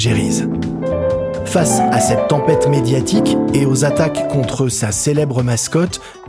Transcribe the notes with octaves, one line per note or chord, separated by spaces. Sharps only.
E2 C3 E3 A3
C5
D5
C5
C2 B2 A3 C4 D5
G5
F#5
E5
C5
D5
A4
B4
A4
E4
F#2 D3 A3 C4 E4
D5
E5